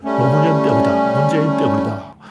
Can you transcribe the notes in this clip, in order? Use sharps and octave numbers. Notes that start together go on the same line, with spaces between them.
G3 A3 C#4